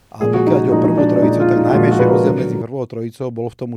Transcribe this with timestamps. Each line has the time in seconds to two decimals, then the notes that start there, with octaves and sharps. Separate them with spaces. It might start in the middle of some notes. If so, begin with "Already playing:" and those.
0.21 A#2 F3 G#3 G#4
0.34 F#4
0.47 D#4
0.72 A#2 F3 G#3 D#4
0.84 D#4
0.98 D4
1.16 D4
1.22 A#2 F3 G#3 D#4
1.40 F4
1.57 D#4
1.69 F#4
1.74 A#2 F3 G#3 F4
1.91 F#4
1.99 B4
2.08 A#4
2.25 D3 F#3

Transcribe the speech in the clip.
A pokiaľ ide o prvú trojicu, tak najmenší rozdiel medzi prvou trojicou bol v tom